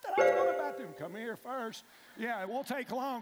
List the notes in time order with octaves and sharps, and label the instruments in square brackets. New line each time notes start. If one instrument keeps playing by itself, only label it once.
[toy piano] G4 B4 C5 D5 F5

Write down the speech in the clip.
look nothing. I was going to the bathroom. Come here first. Yeah, it won't take long.